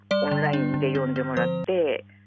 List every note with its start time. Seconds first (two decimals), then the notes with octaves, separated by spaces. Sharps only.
0.11 G3 D5
0.31 D3
0.53 D4
0.74 D3
0.95 C4
1.16 C4
1.37 F3 C5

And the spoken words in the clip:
オンラインで読んでもらって